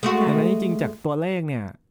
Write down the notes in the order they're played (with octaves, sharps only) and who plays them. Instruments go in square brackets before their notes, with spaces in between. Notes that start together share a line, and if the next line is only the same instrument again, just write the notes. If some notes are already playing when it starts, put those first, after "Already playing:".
[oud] G#3 A3 F#4